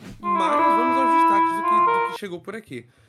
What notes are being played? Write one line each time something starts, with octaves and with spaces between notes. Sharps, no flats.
F4
E4
D4
E4
F4
A#4